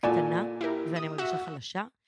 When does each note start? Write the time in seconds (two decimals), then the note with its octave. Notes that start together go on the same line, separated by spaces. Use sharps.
0.03 A#2 F#4 A4 D5 G#5
0.61 E4 G4 A#4
0.96 D#6
1.18 F#4 E5